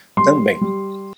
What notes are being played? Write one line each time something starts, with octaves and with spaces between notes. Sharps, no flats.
G3 C6
G3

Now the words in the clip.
também.